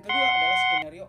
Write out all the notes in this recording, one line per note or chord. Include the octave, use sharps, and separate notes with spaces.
F#5 C6